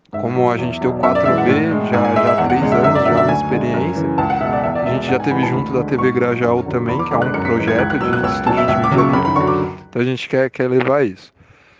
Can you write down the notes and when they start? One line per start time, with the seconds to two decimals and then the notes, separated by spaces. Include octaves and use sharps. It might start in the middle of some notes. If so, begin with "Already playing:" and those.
0.13 G#2 E5
0.35 F#3
0.59 E2
0.81 B2 F#3
1.03 F#2 E5
1.15 D5
1.25 E3 G#3 E5
1.38 F#5
1.49 A2
1.71 G#3
1.93 G#2 G#5
2.05 G#5
2.16 G#3 E5
2.27 E5
2.38 E2 F#5
2.50 F#5
2.61 C#3 G#3
2.72 E5
2.83 F#2 E5
2.95 D5
3.06 D3 F#3 E5
3.17 E5
3.28 D2 G#5
3.51 D3 G#3
3.74 F#2
3.96 C#3 E3
4.18 C#2 A5
4.30 F#5
4.41 B2 G#3 E5
4.53 D5
4.63 E2 E5
4.75 D5
4.86 B2 G#3 E5
4.97 E5
5.08 G#2 F#5
5.20 G#5
5.31 E3 G#3 B5
5.43 A5
5.53 D2 B5
5.76 D3 G#3
5.98 G#2 C#6
6.21 F#3
6.43 F#2
6.66 D3 F#3
6.88 E2 B5
6.99 D6
7.11 D3 G#3 D6
7.22 F#6
7.34 F#2 C#7
7.45 B6
7.56 E3 G#3
7.68 G#6
7.78 C#2 F#6
7.90 F#6
8.00 B2 F#3 E6
8.13 F#6
8.23 C#2 E6
8.46 B2 F#3 A5
8.57 E5
8.68 C#2 E5
8.84 D6
8.91 C#3 F#3
8.98 C#6
9.13 F#2 B5
9.25 B5
9.36 D3 F#3 C#6
9.47 D6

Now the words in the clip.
Como a gente tem o 4V já, já há três anos, já é uma experiência. A gente já teve junto da TV Grajaú também, que é um projeto de, de estúdio de mídia livre. Então a gente quer, quer levar isso.